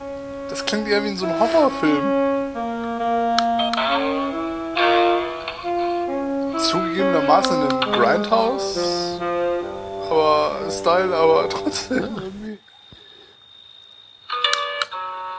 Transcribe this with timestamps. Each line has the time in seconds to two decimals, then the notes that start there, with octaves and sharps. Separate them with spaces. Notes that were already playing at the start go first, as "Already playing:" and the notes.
Already playing: C#4
1.23 E4
1.67 C#4
2.55 A#3
2.99 A#3
3.88 C#4
4.32 E4
4.76 F4
5.64 F4
6.08 C#4
6.53 E4
6.97 C#4
7.41 C4
7.84 G#3
8.30 G3
8.74 F3
9.18 F3
9.62 G2
10.49 G2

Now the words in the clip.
Das klingt eher wie in so einem Horrorfilm. Zugegebenermaßen in einem Grindhouse, aber Style, aber trotzdem ja. irgendwie.